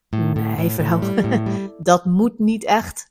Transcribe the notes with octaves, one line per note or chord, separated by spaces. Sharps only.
A2
A2
A2
A2
G3
A2
G3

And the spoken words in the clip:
Nee, vrouw, dat moet niet echt.